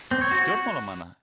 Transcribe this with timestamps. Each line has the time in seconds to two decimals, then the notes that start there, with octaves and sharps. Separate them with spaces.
0.11 C4
0.21 C#5
0.31 F#4
0.41 F#4